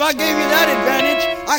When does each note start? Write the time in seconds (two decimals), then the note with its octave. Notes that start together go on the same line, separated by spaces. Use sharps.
0.19 G#3 E4 F4 C#5
1.00 E5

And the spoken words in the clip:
I gave you that advantage, I